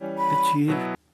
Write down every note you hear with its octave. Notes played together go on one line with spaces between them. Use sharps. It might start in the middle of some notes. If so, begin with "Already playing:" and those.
Already playing: E3 G3 C#4
B5
B2 F#3 B3 E4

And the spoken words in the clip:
betyr